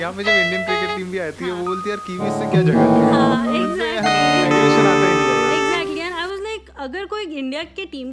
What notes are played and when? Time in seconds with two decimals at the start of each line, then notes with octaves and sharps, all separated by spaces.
0.24 E5
0.67 G#4
1.67 D#6
2.19 A2 D3 G#3
2.53 D#3 E3 F#4
2.73 A2 D#3 E3 A#3
3.46 D#5
4.03 D3 A#3 D#5 F#5 C7
4.51 G4 A4 D#6